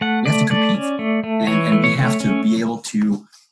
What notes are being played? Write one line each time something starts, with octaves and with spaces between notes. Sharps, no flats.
A3 F#5
A3 D5
A3 D5
C#4
A3
A3
E3 C#5
A3
C#5
A3
C#4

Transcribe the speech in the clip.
we have to compete for. And, and we have to be able to